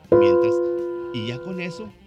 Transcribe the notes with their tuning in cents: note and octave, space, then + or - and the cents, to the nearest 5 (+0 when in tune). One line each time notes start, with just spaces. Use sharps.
F4 +0 B4 +15